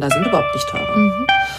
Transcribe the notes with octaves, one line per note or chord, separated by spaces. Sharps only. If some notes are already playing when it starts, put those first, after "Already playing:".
E5
D5
D5
G5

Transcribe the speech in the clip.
da sind überhaupt nicht teurer. Mhm.